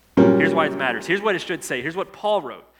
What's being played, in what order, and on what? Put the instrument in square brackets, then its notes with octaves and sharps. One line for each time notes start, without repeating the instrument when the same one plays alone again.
[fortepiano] A#2 F#3 G3 C#4 A#4